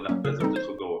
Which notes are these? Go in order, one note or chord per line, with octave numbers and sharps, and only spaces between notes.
F#3 A#3 C#4
C#3 G#4
E3 G3 C4 D#4 A4
C5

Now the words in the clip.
لأ. لازم تدخل جوه.